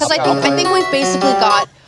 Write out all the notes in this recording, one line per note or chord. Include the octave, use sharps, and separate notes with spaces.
C#3
C#3
F#4
E5
F#3
G3
C#5